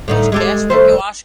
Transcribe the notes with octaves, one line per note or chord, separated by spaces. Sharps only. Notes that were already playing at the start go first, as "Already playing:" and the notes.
A2 D3 D#4
G#3 G4 A4
D#3 A3 C5